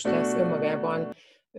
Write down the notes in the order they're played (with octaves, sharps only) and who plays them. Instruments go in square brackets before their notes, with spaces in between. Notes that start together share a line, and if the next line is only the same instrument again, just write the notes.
[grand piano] B2 A3 D4 F#4